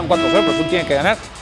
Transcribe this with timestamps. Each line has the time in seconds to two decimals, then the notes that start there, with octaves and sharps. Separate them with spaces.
0.13 E4 E5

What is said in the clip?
un 4-0, Cruz Azul tiene que ganar.